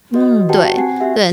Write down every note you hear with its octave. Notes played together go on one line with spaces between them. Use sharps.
F#4 D#5
F#4 G4 B4 F#5 G5 A5
C4 F#5 G#5 C7
F#4 G4 E5 F#5